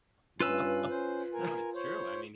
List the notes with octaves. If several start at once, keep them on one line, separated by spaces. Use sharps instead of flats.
G2 C#4 F4 B4 E6
C#4 C5
A#4 G#5
C5 C#5